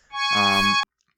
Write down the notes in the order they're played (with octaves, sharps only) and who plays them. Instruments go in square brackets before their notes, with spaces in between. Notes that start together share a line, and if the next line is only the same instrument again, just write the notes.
[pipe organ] G#5 C#6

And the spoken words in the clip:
A